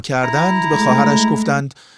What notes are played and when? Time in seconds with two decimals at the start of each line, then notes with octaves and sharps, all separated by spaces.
0.23 E4 A#5
0.72 G#3 A3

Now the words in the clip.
کردند به خواهرش گفتند